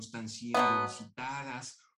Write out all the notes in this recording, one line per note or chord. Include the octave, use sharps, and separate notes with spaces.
B2 F#3 B3